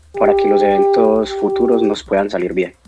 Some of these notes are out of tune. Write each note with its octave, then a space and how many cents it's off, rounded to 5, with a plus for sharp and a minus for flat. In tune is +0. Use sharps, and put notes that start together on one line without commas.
G4 +15
G4 -10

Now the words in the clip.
para que los eventos futuros nos puedan salir bien.